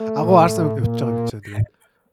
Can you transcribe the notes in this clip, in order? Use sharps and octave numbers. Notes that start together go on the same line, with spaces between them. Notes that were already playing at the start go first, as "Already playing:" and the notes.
Already playing: A3
A#2
A2
A#2 A#3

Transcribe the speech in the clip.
Агуу Арсен явж байгаа чинь тэгээд